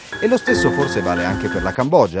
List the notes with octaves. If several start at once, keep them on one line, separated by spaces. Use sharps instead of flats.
G#6
F2 F3 A6
G#6
F#6
G#6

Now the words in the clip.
E lo stesso forse vale anche per la Cambogia.